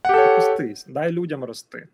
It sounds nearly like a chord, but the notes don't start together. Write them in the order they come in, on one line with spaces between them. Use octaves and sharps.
F#5 G4 A4 C#5